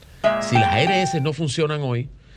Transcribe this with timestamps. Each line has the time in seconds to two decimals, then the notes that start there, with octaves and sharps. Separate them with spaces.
0.24 A#2 G#3 E5
0.55 G5
0.87 G5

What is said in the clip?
Si las ARS no funcionan hoy,